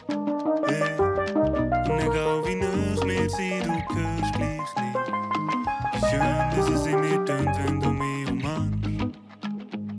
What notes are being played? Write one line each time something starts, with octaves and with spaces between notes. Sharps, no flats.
D4
D4
D#4
D5
D5
G4
D5
D#4
D5
F5
A#4
A#4
A#4
A#4
G4
D4
A#4
A#4
G#5
D5
G#5
C6
G#5
G#5
D5
C6
G#5
C5
C6
C6
C6
G#5
G#5
D#5
G#5
G#5
G4
D4
G4
G4
D5
G#5
G#4
G#4
C6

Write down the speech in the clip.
Hey. Und egal wie nah wir sind, du hörst gleich nicht. Schön, dass es in mir tönt, wenn du mich umarmst.